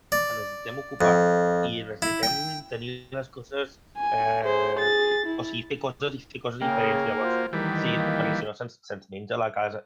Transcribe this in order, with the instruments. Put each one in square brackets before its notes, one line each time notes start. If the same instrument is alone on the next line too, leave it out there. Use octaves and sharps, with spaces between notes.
[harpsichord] D5
F2
E4
G5
[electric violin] G#5
G#4 C5
G#4 A6
E4
[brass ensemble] C#3 [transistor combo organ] A#3 [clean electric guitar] G5
[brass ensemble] F4 F#4 C5
[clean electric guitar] G#2 A3 [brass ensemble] D#3 [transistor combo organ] E3 G3
[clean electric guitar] A#2 F4